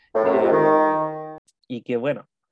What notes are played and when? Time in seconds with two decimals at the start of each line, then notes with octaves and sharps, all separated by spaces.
0.15 A2
0.24 F#2
0.33 C3
0.42 F2
0.51 D#3